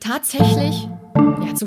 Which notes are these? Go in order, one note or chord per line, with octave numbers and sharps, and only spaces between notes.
A2 F3 A3
D3 A3 D4